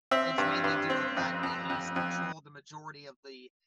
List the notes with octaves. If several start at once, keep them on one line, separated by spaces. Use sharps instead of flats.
C4 E5
G2
G2
C4
F2
F2
F2
F2